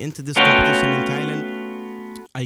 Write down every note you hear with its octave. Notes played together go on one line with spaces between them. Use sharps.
A3 B3 C#4 F4 F#4 G5